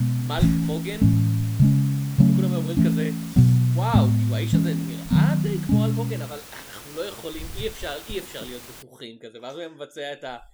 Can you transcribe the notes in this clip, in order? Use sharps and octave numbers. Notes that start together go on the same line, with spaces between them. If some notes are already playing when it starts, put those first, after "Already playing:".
Already playing: B2 G#3 B3
E3 A3 C#4
A2 E3 G#3 C#4
C#3 G#3 C#4
C#3 F#3 A3 C#4
E3 A3 C#4
B2 F#3 B3
A2 G#3 B3
E3 G#3 C#4
D#3 F#3 B3
B2 G#3 C#4